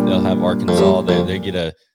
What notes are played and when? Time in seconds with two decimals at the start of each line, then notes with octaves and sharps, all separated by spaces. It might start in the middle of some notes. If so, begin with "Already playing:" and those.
Already playing: A#2 G3 D4
0.68 F2
0.78 G2
1.09 F2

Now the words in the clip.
They'll have Arkansas. They they get a